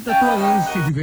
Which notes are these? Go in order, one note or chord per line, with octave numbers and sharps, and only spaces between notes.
C#4 F5 G5 A5
B4 D#5 E5 A5
C#4 D#4 E4 G4
F#4 A#4 D#5 F#5